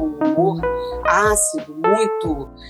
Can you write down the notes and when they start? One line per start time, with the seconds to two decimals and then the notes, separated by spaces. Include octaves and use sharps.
0.21 D#4
0.38 E3
0.63 B4
1.05 D#5
1.84 A4